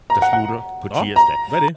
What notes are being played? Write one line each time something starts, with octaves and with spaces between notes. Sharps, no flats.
A#5
F#5
F#5
A#5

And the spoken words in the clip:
der slutter på Nå. tirsdag. Hvad er det?